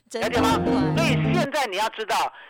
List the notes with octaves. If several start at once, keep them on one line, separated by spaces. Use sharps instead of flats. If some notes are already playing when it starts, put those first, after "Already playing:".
F3
C4 D#4 A#4
F3
C4 D#4 A#4
D#3
A3 C4
D#3
A3 C4